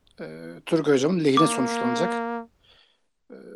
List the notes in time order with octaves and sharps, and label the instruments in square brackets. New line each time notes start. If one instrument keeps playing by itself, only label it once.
[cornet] A#3 [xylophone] D6